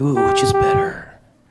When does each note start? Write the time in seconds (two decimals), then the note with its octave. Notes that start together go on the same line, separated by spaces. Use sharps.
0.16 G4
0.53 G4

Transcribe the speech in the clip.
Ooh, which is better?